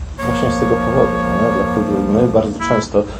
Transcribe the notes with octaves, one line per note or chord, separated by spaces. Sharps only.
F3 A#3 C#5
E4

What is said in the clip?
Właśnie z tego powodu, nie? Dlatego my bardzo często